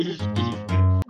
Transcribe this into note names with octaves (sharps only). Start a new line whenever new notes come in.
G#2
A#2
G#2
F#2